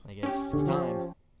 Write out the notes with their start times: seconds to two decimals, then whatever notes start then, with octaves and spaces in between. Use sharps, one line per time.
0.23 C#4 G4
0.53 D3
0.67 F3